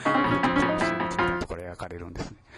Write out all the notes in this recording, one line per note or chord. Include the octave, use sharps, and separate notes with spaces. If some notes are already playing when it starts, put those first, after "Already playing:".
C#3 D#4
C4
C#4
F2
C#4
F2 C4
C#4
F2
D#4
F2 E4
F2
F2 F4